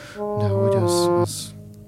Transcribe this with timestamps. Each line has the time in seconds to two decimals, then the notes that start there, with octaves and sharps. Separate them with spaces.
0.17 G#3
0.48 G3
0.80 F3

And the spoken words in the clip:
de hogy az, az,